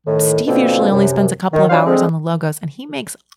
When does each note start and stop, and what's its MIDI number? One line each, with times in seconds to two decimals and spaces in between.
0.06 0.39 45
0.06 0.39 51
0.47 0.88 47
0.47 0.88 50
0.47 0.88 53
0.47 0.88 58
0.47 0.88 60
0.92 1.29 42
0.92 1.29 48
1.53 1.64 51
1.70 1.80 54
1.70 1.80 62
1.70 1.80 65
1.70 1.80 72
1.70 1.80 77
1.86 2.05 50
1.86 2.05 56
1.86 2.05 60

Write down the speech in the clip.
Steve usually only spends a couple of hours on the logos and he makes